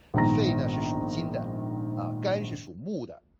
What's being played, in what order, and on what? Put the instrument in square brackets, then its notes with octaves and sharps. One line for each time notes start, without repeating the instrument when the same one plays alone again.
[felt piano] A#1 G#2 D#3 B3 A#5 A#6